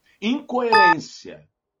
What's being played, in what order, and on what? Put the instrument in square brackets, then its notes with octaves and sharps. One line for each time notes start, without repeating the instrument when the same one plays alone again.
[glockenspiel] A5 D#6 A6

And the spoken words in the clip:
Incoerência.